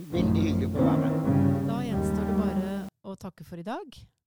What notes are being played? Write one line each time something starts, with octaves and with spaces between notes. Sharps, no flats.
A1 F#2 A#2 D#3 F3
D#3 E3 A#3 C4 C#4
G1 C#3 G3
D#2 G3 G#3